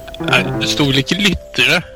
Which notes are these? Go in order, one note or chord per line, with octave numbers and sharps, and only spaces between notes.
E3
C3
F#2
C3
A2